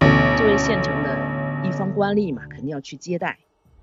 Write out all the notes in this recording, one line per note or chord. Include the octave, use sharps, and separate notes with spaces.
A1 D2 B2 D3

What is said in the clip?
作为县城的一方官吏嘛，肯定要去接待。